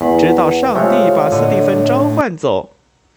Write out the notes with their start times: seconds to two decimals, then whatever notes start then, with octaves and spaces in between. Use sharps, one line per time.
0.01 E2 B4 F#5
0.75 C3 G#3 A3 F4 C#5 F5
1.32 A2 D3 D4 C#5 D#5